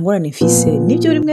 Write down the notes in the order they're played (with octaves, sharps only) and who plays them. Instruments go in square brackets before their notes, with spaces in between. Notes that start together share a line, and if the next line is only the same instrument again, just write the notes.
[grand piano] A#2 F3 B3